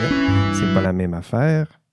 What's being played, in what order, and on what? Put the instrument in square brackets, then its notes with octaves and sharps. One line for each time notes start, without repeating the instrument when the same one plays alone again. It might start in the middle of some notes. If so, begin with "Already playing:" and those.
Already playing: [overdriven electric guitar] E3
[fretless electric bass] C#4
G2
G2
F#3